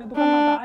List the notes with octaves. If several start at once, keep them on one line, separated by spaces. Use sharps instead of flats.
D4